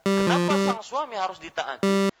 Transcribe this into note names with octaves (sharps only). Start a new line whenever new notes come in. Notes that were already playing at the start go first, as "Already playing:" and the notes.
G3
F3
G3
G3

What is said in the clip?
kenapa sang suami harus ditaati?